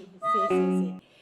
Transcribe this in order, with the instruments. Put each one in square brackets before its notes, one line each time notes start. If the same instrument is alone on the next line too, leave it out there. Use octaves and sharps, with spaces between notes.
[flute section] E5 D#6
[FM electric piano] F#3 [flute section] C#4